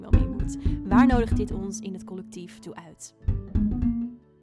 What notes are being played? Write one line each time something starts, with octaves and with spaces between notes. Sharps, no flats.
C4
C#4
D4
B3
A3
B3
A3
G3
G#3
B3
A#3